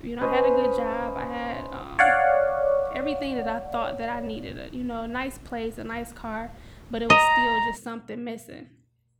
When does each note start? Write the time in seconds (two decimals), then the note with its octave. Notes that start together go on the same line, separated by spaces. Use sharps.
0.21 C#4 B4 C5 D#5
1.99 C#5 D5 F5 F#5
7.10 D#5 A#5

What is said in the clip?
You know, I had a good job. I had um, everything that I thought that I needed. A, you know, a nice place, a nice car, but it was still just something missing.